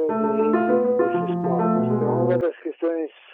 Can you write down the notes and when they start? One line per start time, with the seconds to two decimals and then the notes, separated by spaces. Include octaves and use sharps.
0.09 A3
0.24 A3
0.39 A3
0.53 F4
0.69 B3
0.84 B3
0.99 F4
1.14 F3
1.29 F3
1.44 F3
1.59 A3
1.75 B2
1.90 G#3
2.05 B2
2.20 B3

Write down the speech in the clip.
o direito desses povos. Então, uma das questões